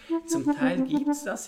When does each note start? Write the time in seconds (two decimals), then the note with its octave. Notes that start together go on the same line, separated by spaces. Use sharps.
0.10 E4
0.30 E4
0.46 D4
0.61 C4
0.76 C4
0.91 D4
1.06 D4